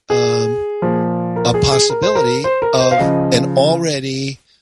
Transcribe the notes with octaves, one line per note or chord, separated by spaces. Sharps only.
G#4
A#2 F3
A#4
G#4
G#4
A#4
C5
A#4
C5
A#4
C5
F5
C#3 F3 D#5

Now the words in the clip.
um, a possibility of an already